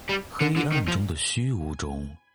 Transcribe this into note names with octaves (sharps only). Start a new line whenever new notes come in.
G3
D3
D3
D#3
F3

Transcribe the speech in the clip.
黑暗中的虚无中